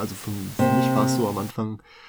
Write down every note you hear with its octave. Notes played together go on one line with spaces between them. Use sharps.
C3 A#3 C5